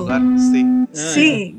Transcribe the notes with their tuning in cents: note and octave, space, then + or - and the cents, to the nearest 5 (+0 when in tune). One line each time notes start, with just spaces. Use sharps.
B3 +40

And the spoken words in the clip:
lugar, sí. Sí,